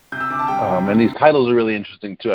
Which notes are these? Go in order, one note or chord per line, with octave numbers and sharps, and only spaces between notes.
C3 G6
E6
D2 D6
A5
G3 G5
C3
D3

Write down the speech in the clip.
um, and these titles are really interesting too.